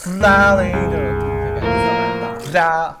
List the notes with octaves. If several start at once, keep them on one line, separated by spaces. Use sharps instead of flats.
G1 C#2 G2 A#2 G#3
C2 G#4
A2 F3 A#3 A#4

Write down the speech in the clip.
Darling 的那个感觉。不知道，反正 darling。